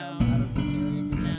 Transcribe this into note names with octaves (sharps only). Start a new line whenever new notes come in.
F1 A#2 B3
F#1 D4
F#1 F2